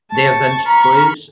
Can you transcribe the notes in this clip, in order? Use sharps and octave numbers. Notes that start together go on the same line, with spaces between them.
A5 C#6
A#5 B5 C#6 F6